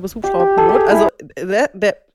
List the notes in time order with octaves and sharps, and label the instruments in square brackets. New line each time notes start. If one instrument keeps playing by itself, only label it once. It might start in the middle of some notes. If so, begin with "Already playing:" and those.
[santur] G4
G4
A4
G4
G#4
E4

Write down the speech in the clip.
bist Hubschrauberpilot. Also, äh, der, der,